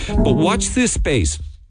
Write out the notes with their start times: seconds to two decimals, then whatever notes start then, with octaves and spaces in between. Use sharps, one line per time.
0.09 G#3
0.18 A2 F#3 A3 A#3
0.28 G#3
0.39 G3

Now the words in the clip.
But watch this space.